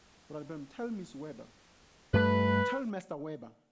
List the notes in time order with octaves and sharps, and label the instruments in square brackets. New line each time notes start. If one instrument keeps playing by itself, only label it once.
[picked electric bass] G2 G3 A3 [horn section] B4